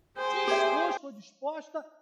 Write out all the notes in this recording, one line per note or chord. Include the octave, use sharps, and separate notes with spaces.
G#4 C5 G5 G#5
G4 C#5 E5